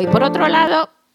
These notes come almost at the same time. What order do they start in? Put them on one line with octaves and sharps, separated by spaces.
F3 D4 A3